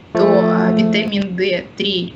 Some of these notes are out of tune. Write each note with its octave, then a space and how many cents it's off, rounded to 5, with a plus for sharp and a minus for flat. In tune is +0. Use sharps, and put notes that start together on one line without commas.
F3 +10 A3 +0 F4 -30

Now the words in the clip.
то а, витамин D3